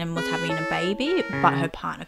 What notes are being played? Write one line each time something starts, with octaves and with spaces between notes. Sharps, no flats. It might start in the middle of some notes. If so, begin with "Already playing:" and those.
C4 G#4 B4
E4 A4 C#5 A5
A#4
C#3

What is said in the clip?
and was having a baby, but her partner